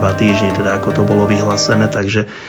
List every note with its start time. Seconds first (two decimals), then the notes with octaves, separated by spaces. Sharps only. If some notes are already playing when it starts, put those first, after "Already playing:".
Already playing: G2 D#3
0.09 C4
0.28 A3
0.50 G2
0.69 G3
0.90 D#3
1.10 D4
1.31 D#3
1.50 G3
1.72 D#3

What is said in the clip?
dva týždne, teda ako to bolo vyhlásené, takže